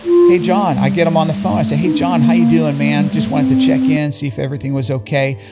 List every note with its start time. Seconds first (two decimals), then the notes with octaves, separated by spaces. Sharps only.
0.05 F4
0.39 A3
0.73 G3
1.07 G3
1.41 A3
1.84 D#4
1.93 D4
2.00 C4
2.10 A#3
2.78 A3
2.95 G3
3.12 A3
3.30 C4